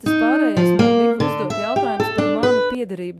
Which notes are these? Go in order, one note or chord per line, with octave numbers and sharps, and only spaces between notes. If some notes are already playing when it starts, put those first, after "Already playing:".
D#4
F3
A#3
D3
E5
G4
A4
D4
B4